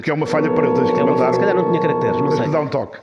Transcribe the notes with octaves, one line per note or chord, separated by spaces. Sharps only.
B1 F2 B2 A#4 C#5 A5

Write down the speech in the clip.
O que é uma falha para ele, tens que é uma, mandar Se calhar não tinha caracteres, não sei. Dar um toque.